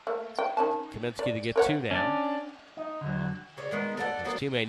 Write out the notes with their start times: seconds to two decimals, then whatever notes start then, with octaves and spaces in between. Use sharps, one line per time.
0.07 A3 A#3
0.39 G5
0.57 D#3 C#4 A5
1.19 D5
1.56 A#4 C#5 F#5
1.91 C#4 D4 D5
2.77 D#4
3.01 D3 F#3
3.57 C#3 C#5 D5
3.71 D#3 G#3 B3
3.97 A4 D5 F5 F#5
4.24 F#3 A#3 B3 D4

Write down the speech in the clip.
Kaminsky to get two now. Well, his teammate